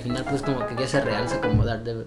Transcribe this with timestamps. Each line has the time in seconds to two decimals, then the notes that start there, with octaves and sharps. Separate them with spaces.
0.10 D#3 E5
0.26 C#2 F5
0.43 G#3 E5
0.61 G#3 D#5
0.76 G#3 D5
0.94 C2 C#5
1.06 C5
1.10 G3
1.18 B4
1.27 E3 C5
1.43 D3 B4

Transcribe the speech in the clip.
final pues como que ya se realza como Daredevil.